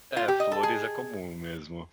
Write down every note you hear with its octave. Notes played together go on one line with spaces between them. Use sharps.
F4
G4
D#5
A4
G#4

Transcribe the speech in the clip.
É. é, flores é comum mesmo.